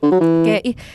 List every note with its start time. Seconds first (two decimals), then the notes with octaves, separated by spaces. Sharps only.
0.02 D3
0.11 F#3
0.20 E3